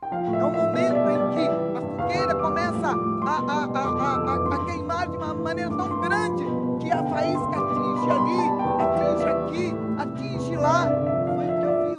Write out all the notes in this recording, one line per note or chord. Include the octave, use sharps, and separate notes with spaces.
G5
F3 F5
A2
E5
F3
E5
A2
B2 E5
G3 D5
E5
G3
D5
G3
E3 E5
E3
G3
G2
E2 F5
E2 E6
G3
D6
G3
A2
F3
A2 D6
A2
G3 C6
B2
G3
B2
F2 D6
F2
E6
F2
D6
E3
G2 C6
G2
G2
G2
E3
A2
E3
A2
G2 D6
G2
C6
F3
B5
F3
G3
B2
B2
B2
F5
D3 G5
G2 E5
D3
C6
G2
G3 D6
B2
C6
G3
B5
B2
C6
G3 B5
G3
A5
G3
G5
E2
G3 E5
E3 E5
D5
E3
E5
E3
G3
A2
A2
A2
C3
C3
E2
C3
D5
G2 E5
E5
G2 D5
D3
E5
F3
F3 F5
F3
E5
F3 D5
E5
F3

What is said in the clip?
É um momento em que a fogueira começa a, a, a, a, a queimar de uma maneira tão grande que a faísca atinge ali, atinge aqui, atinge lá. E foi o que eu vi